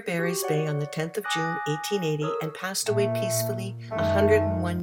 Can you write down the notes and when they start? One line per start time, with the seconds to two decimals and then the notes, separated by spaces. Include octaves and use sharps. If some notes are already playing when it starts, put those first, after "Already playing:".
0.19 F#4 G4
0.42 C#5 D5 F#5
1.24 G#5 D6 D#6 F#6 A#6
2.22 A4 A#4 C#5 D#6 E6
2.86 A#2 A3
3.91 F#2 D#3 G#3 A3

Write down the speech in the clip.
Barry's Bay on the 10th of June, 1880, and passed away peacefully 101